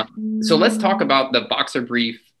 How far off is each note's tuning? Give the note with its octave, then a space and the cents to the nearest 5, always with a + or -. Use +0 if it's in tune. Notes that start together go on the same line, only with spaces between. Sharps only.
A3 -20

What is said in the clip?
Um, so let's talk about the Boxer Brief